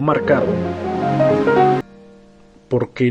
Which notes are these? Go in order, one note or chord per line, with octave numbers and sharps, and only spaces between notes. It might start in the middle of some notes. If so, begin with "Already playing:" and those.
F#2 F3 G#3 A#4
C5
C5
F4
C#3 G#3 C4 D#4 F#4
F5
D#5
G#4
A#4
F#4